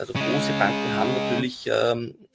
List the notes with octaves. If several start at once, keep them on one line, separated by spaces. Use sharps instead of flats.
C#3 G#3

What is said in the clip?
also große Banken haben natürlich, ähm,